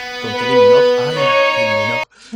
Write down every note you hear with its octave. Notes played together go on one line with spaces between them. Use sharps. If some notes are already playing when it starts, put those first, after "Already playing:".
Already playing: B3
B4
D#4 C#5